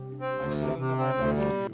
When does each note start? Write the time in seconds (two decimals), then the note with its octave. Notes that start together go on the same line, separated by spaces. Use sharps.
0.20 C4
0.40 D2
0.59 C3
0.78 C3
0.98 C4
1.17 D2
1.37 G3